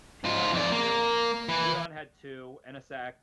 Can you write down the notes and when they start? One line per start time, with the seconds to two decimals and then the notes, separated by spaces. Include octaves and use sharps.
0.24 G#2 F4
0.54 F2 D5
0.72 A#3
1.49 E3